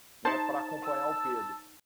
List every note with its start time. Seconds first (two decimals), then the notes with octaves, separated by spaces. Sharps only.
0.25 D#4 C5 A5
0.82 E6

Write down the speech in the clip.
né, para acompanhar o Pedro.